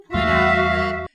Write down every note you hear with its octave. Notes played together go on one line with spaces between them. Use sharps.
E2 G3 A3 F#4 E5 F5